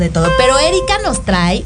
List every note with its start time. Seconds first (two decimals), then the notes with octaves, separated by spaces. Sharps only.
0.25 C5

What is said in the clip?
de todo. Pero Erika nos trae